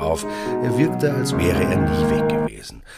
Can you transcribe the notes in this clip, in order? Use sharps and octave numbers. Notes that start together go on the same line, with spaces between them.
G#3
D#4
B2
B2
F#3
C#3
G#1
G#1
D#3
A#3
A#3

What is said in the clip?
auf. Er wirkte, als wäre er nie weg gewesen.